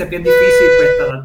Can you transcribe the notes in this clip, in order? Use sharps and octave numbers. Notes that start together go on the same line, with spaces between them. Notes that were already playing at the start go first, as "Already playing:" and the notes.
B4